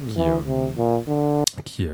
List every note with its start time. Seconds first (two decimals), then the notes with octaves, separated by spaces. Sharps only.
0.16 E3
0.47 C3
0.77 A#2
1.08 D3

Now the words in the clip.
mm. qui, euh, qui,